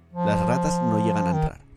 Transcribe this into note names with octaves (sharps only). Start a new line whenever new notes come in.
F3
D#3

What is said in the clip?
las ratas no llegan a entrar.